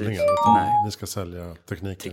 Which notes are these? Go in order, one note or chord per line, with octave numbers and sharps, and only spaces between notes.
D5
D6
A#5
G#5